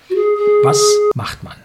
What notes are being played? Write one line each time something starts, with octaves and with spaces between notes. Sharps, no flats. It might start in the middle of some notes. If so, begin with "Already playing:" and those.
F#4
G#4
G#4
G#4